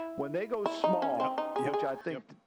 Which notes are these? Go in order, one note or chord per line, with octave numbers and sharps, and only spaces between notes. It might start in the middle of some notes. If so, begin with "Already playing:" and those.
Already playing: E4
E4
D#4
C#4
C4
D#4
G#4
G#4